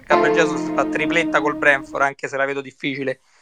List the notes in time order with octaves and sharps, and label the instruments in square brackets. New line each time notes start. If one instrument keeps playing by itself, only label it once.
[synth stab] F3 A3 F4 [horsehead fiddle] D#4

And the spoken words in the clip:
Gabriel Jesus fa tripletta col Brentford, anche se la vedo difficile,